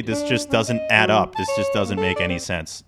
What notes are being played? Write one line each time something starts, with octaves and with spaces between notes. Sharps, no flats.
D4
C#4
D#5
F#3
A5
C#5
A#3
A4
D5
C4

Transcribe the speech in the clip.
This just doesn't add up. This just doesn't make any sense.